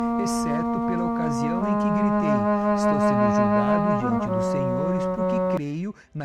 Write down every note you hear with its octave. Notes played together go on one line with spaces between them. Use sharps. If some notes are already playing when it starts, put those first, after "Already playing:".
Already playing: A#3
G#3
B3
A#3
G#3
F#3
F#3